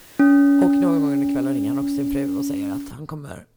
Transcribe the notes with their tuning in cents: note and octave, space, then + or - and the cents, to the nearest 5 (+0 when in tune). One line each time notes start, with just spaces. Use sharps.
C#4 +35